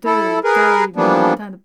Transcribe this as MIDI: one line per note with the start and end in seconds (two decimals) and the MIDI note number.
0.06 0.39 64
0.06 0.39 69
0.44 0.84 68
0.44 0.84 70
0.44 0.84 71
0.96 1.33 52
0.96 1.33 53
0.96 1.33 55
0.96 1.33 58
0.96 1.33 59
0.96 1.33 62